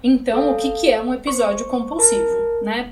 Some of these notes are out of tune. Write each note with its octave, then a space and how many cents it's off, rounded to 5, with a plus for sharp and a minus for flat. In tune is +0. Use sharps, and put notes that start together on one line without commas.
A4 +0 F5 -5
C5 +0 C#6 +0
A#4 +0 A5 +0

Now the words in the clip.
então o que, que é um episódio compulsivo, né?